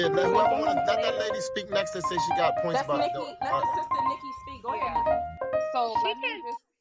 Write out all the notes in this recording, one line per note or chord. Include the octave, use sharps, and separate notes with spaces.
G4
G4
A#4
A#5
F5
D#5
F5
F5
F5
D#5
C5
D#5
C5
D#5
C6
A#5
G5
F5
D#5
F5
G5
C6
A#5
A#5
C6
A#5
C6
A#5
C6
A#5
D#5
F5
C5
D#5
A#5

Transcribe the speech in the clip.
Yeah, right? let Can So whoever someone want to let that it? lady speak next and say she got points That's about the. Nikki. Let Uh, the sister Nikki speak. Go ahead, yeah. Nikki. So She let me can. just